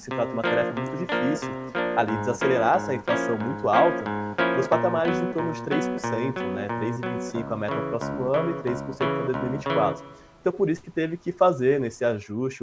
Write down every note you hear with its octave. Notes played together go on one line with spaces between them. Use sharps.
C3
F3 A#3 D4
C3
F3 A#3 D4
C3
F3 A#3 D4
G#2
F3 A#3 C#4 E4
G#2
F3 A#3 C#4 E4
G#2
F3 A#3 C#4 E4
G#2
F3 A#3 C#4 E4
A#2
F#3 B3
A#2
F#3 B3
A#2
F#3 B3
A#2
F#3 B3
C#2
C#3 E3
C#2
C#3 E3
C#2
C#3 E3
C#2
C#3 E3